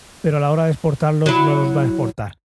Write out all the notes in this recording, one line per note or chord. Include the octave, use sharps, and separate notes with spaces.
F#3 E4